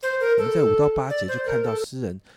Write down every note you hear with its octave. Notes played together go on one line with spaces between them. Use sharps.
C5
A#4
A4
D5
C5
A#4
A4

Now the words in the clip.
我们在五到八节就看到诗人